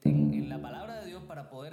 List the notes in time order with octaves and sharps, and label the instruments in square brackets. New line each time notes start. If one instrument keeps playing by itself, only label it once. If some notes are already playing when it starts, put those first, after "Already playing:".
[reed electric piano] D2